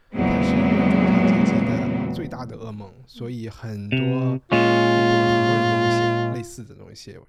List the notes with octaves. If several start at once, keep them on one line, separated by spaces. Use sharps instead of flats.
E2 A#2 C#3 F#3 G#3 C4
C3
A#2 G#3 C#4 F4